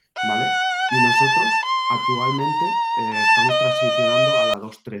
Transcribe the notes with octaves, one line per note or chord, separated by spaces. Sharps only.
F#5
A5
C6
A#5
A5
D#5